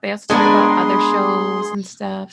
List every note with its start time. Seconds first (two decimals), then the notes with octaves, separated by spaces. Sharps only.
0.30 G#3 B3 D4 G#4 A#4 B4 G#5 C6